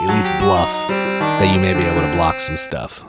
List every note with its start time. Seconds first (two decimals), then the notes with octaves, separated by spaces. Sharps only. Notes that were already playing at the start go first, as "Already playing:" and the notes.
Already playing: A4
0.09 F#3
0.24 G4
0.41 F#4
0.56 D#4
0.73 D#4
0.89 G3 C4
1.05 G3
1.20 D#3 D4
1.37 D#3
1.53 C4
1.75 D3
1.96 D3